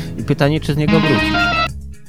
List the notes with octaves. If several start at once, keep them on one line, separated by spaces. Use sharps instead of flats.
G#3
D#4
D#4
F5
E5